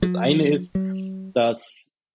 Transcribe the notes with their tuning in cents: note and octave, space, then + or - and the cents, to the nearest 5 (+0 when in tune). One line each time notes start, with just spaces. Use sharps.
F#3 -45
F#3 +45